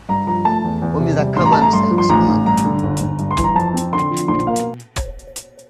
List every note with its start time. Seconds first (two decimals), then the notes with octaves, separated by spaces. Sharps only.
0.09 G2 A#5
0.27 F3 A#5
0.45 A3 A5
0.64 E2
0.82 E2
1.00 C3
1.19 G3
1.36 A1 C6
1.45 A#5
1.52 A3 A5
1.61 A#5
1.73 G2 C6
1.91 F3
1.98 C6
2.10 A1 A#5
2.28 A1
2.46 G2 A#5
2.65 D3
2.83 G1
3.01 G1
3.19 G2
3.31 C6
3.38 E3
3.44 A#5
3.55 F2 A5
3.74 C4
3.93 D3 C6
4.11 F3
4.28 A#1 C6
4.47 A#3 F5